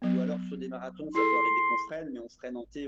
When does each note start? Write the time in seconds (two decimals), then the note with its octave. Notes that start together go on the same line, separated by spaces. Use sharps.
0.02 F#3 B3
1.15 E4 G#4 A4 C6